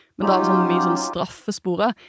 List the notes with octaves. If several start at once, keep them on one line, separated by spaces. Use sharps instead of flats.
F#3 C#4 D#4 F4 G4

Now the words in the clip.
men da sånn mye sånn straffesporet.